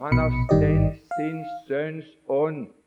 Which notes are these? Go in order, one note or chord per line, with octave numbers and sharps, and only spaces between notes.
A#1 B2 B5 C#7
G#1 G2 D#3 G4 D5 D#5
F5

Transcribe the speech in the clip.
Han har sendt sin Sønns ånd